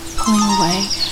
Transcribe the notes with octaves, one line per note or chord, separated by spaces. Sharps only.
E6
C6
D#6
A5
A#5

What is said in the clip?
pulling away,